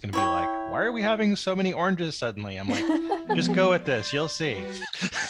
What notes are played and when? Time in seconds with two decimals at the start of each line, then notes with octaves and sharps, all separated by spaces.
0.13 E4 C#5 G5
2.70 E4
3.24 F3 G3 G#3 B3
3.79 D5 C6 D6 G6 A6
4.41 G3 F#4 B4